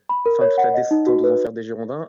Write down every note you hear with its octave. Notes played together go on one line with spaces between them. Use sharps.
B5
A#4
C#5
F#5
D#5
D#4
F#4
B4